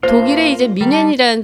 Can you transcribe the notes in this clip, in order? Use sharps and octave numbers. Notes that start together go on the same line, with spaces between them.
G2 A#3 F4 C5
D#3 G3
D4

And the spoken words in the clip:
독일의 이제 미넨이라는